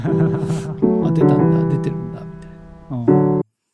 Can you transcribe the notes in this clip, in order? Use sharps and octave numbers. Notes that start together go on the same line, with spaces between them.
E3 G3
F#3 A3
E3
D3 F#3
E3 G3
D3 F#3